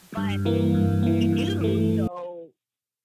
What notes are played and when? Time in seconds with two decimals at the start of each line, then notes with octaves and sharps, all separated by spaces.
0.17 G2
0.45 E3 A#3
0.74 G2
1.03 E3 A#3
1.32 G2
1.61 E3 A3